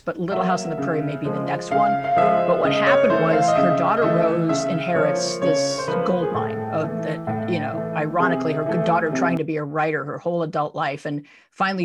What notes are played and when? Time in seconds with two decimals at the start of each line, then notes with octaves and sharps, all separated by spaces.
0.32 F#3 A#3 E5
0.78 C#3
1.24 F3 G#3
1.71 C#3 F5
2.04 F5
2.16 F3 G#3 E5
2.63 C#3 D#5
2.86 C#5
3.09 E3 A3 C5
3.33 F5
3.48 D#5
3.55 C#3 E5
3.97 D#5
4.02 E3 A3 E5
4.49 C#3 E5
4.95 F3 A#3 C#5
5.41 C#3 C#5
5.78 C5
5.88 F3 A#3 B4
6.22 G#4
6.34 A2 A4
6.80 E3 A3
7.27 A2
7.72 E3 A3
8.19 C3 G#4
8.66 E3 A3
9.12 C3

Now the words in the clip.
but Little House on the Prairie may be the next one. But what happened was her daughter Rose inherits this gold mine of that, you know, ironically, her good daughter trying to be a writer her whole adult life and finally